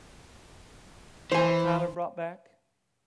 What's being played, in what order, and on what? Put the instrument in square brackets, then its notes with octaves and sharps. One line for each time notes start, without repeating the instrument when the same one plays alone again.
[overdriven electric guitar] E3 [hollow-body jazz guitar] C5 G#5